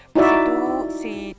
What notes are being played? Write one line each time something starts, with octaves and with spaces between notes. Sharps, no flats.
D#4 E4 F#4 D5 E5